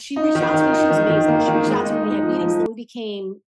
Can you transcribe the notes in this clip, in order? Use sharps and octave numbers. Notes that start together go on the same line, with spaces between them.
D#4
D#3
D#3
D#4
D#3
D#3
A#3
D#3
G#3
D#4
D#4
F3
F3